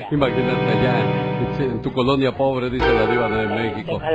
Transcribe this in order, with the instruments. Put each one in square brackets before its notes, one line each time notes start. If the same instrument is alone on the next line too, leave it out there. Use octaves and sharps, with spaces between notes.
[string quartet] B2 D3 F#3 G3 B3 D#4
[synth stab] A#1 A#4 G6 [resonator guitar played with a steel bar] E3 G4 [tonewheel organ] A4 F#5